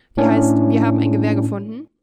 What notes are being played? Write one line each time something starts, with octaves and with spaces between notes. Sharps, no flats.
A2 C#4 D4